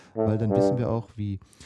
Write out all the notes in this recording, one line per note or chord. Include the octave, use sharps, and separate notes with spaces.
A2
G2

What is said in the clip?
weil dann wissen wir auch, wie